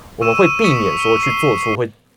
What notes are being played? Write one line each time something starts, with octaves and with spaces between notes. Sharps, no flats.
C#6 E6 D#7 E7
E7
C#6 D#6 B6 C#7
D#7 G7
C7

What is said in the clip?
我们会避免说去做出会